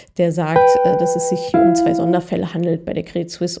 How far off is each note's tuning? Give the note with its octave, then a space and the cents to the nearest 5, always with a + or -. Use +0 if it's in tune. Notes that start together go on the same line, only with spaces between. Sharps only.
B4 +0 G5 +0
E4 +20 F5 +0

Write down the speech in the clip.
der sagt, äh, dass es sich hier um zwei Sonderfälle handelt bei der Credit Suisse